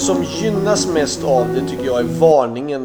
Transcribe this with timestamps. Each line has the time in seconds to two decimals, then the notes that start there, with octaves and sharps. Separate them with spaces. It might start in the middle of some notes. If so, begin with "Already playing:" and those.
Already playing: F#2
0.13 C#4
0.34 E3
0.54 F#4
0.75 F#2
0.96 C#4
1.16 E3
1.37 F#4
1.57 F#2
1.78 B3
1.99 E3